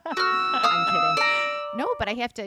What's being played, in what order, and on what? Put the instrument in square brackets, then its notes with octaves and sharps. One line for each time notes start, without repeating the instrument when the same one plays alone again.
[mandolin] F#4 F6 [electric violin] E6
[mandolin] F5 D#6
D5 A#5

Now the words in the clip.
I'm kidding. No, but I have to.